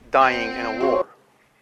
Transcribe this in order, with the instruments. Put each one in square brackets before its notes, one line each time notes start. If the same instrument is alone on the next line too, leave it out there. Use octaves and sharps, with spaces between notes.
[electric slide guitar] C4 [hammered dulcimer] F#5
[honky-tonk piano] F#4 [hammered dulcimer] C5 C#5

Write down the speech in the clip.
dying in a war